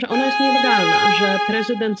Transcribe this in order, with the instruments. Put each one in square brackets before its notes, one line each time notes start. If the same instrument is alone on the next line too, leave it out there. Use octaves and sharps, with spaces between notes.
[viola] G#4 G#5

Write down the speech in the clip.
że ona jest nielegalna, że prezydent